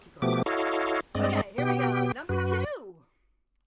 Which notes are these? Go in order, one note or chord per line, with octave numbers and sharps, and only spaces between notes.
B2 F3 A3 B3 G4 D6
E4 F#4 A4 C#5 D#5 F5
G2 G#3 C4 D5 D#5
B2 B3 G4 G5
F#2 F#4 B4